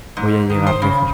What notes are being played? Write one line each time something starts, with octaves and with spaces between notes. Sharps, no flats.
G#2
D#3
C5
C#3